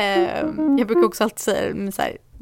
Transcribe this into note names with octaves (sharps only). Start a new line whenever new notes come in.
F4
D#4
D#4
C#4
F4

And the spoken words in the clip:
Eh, jag brukar också alltid säga, så här,